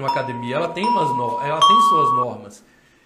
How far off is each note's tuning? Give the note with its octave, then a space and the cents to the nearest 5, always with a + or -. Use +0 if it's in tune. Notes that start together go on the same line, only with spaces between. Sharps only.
A#5 +35
B5 -35
C#6 +20